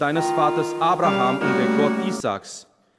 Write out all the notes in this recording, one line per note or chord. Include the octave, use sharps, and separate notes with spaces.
D#3 F4
C#3 G3 F5 D6
A2 G3 A#3 F#4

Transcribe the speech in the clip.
deines Vaters Abraham und der Gott Isaaks.